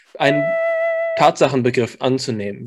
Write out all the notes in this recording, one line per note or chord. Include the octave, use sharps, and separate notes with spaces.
E5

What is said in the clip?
einen Tatsachenbegriff anzunehmen.